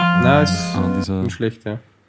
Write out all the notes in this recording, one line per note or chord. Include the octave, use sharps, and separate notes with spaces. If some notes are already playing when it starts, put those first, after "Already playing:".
Already playing: F3 F4
F#2
F3
G#3
B3